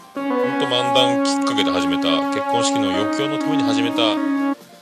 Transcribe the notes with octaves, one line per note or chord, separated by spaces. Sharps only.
C#4
B3
C#4
D#4
C#4
D#4
C#4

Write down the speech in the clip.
本当漫談きっかけで始めた結婚式の余興のために始めた。